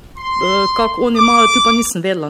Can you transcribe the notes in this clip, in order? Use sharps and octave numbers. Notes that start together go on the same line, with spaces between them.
C6
D6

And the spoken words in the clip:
Kako oni imajo, tu pa nisem vedela.